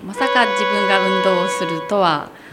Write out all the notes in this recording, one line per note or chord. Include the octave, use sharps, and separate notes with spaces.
B4 C#5